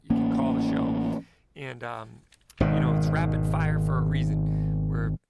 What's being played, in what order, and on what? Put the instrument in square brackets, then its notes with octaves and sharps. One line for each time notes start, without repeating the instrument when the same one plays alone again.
[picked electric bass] A1 A#3 C#4
[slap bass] G#1 B2 D#3